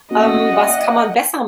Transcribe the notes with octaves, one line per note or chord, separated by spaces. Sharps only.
A#3 C#4 F#4 D#5 F#5
D5 E5 G5